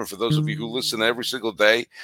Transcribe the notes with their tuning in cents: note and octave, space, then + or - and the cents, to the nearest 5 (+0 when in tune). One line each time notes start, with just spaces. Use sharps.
D#3 -30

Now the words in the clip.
And for those of you who listen every single day